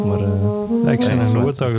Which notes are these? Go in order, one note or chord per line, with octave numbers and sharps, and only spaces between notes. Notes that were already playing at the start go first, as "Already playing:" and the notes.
Already playing: G#3
G#3
A#3
B3
B3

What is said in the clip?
Maar... eh, Ja, ik ben er nooit Utrecht.